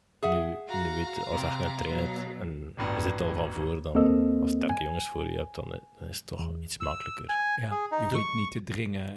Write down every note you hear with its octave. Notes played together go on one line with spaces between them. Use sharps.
G#4 E5 F#5
F#4 F5 A#5
C3
B2 F#3
D1 A1 G2 B3
D#2 A#3 C4 A4 D#5 E6
G#5
E2
E6
G#5
G#4
D#4
C#6